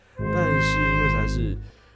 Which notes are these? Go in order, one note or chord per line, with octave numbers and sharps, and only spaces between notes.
G#1 C5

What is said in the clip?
但是因为才是